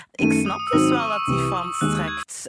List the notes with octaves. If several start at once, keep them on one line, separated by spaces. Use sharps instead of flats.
F#2 D#3 A3 D#7
C#7
D#6
D#6
E6
G#2 D#3 F#3 C4 D#4 D#6
C#6
C2 C3 E3
E6
D#2 D#3 G#3 D#4 F#6
G#6